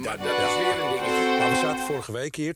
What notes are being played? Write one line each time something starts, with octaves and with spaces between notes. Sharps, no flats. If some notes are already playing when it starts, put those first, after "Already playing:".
D4 F#4 B4 D5 F#5
C4 F#4 A4 C5 G5